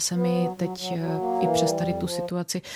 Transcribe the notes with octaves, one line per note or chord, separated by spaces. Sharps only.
B3
F#3
F#3
F#3
F#3
A#3
E3
G3
F2
F3